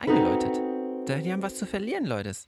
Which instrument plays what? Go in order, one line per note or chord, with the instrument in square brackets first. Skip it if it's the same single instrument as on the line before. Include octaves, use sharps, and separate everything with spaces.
[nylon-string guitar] C4 D#4 F#4 A4 B4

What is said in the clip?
eingeläutet. Die haben was zu verlieren, Leute.